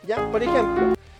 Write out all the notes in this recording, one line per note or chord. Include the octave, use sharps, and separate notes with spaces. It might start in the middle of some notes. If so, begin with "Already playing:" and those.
A1 G#4
A1 F4
A2 F#4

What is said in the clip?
¿Ya? Por ejemplo,